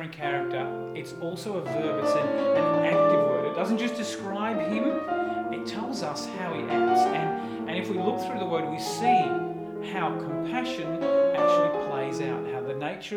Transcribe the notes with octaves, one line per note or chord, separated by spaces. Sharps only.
C3 F4 F5
C3
A3
C3
C3
E3
C3
C3
A2 E4 E5
C4 D#4 D#5
C4 D4 D5
A2 C#4 C#5
C4 C#4 C#5
E3 D4 D5
E3 D4 D5
G#3 D4 D5
A3
F3
A3
A3
A3
A2
A2
A2
A2 D#4 D#5
G3 C#4 C#5
G3 D#4 D#5
A2 F4 F5
A2 F4 F5
A#3
A2
G3
D4
A#3
G3
A#2
A#3 F4 F5
D4 F#4 F#5
G3 G4 G5
A#3
A2
A3
A2
F#3
F#3
A2
F#3
A2
E3 G#4 G#5
G#3 F#4 F#5
E3 F4 F5
E3
G#3
G#3
E3
C4
E4
E4
C4
E4
C4 C#4 C#5
F3
F3 D4 D5
C4
G#3 G#4 G#5
E4
E3
G#3
G#3
C4